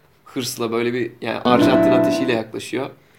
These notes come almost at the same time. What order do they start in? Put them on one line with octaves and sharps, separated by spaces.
B3 F#3 C4 D4 E4